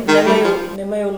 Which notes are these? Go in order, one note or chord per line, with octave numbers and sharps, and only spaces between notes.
D#3
G3
F3